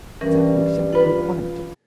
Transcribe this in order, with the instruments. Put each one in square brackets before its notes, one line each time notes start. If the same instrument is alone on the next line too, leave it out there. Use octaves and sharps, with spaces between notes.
[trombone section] G2 [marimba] E3 C#4 A#4
[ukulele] F4 B4